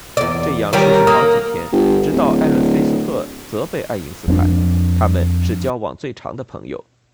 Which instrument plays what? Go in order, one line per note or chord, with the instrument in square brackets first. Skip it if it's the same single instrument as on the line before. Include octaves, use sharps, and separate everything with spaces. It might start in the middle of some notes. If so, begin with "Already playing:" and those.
[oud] E2 D5
[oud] D#3 G3 G4 [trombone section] A#4 [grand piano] C#5
[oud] A#3 [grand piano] D#6
[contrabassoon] G1
D1
[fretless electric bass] F2 B3 D4